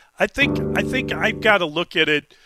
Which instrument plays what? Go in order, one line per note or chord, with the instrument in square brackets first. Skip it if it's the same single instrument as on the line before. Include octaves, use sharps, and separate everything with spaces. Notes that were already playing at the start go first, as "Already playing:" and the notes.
[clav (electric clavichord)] D2 G2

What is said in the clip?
I think I think I've got to look at it